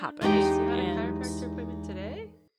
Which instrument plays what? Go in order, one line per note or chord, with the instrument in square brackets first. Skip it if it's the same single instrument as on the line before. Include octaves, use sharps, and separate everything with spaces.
[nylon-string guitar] E2 G#3 B3 D#4 G4 G5